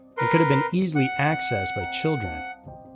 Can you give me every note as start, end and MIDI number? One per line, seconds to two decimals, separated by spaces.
0.17 0.66 70
0.17 0.66 71
0.17 0.66 84
0.96 2.51 78